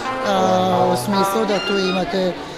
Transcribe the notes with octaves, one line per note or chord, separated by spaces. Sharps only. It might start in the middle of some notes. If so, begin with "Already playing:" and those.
C4
A2
B2
G3
F6
D#6